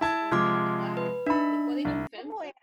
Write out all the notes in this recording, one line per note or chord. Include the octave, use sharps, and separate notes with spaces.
E4 A5 G#6
C3 F3 G#3 D6 F6 G#6
B4
D4 D#4 E5 B5
C2